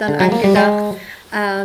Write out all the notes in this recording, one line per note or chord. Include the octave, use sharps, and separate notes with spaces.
D3
F#3
A#3
G3
G#3